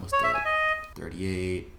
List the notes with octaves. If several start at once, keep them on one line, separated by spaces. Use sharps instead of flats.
C#5
E5
G#5
D#5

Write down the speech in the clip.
What's that? 38.